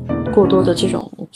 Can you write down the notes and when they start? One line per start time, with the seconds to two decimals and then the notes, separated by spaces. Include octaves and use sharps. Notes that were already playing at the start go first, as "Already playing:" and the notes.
Already playing: E1
0.09 E2 D3 A#3 D5
0.26 D2 B4
0.43 D3 F#3 C#4 E4
0.60 A#1
0.77 A#2 A#3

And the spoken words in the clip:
过多的这种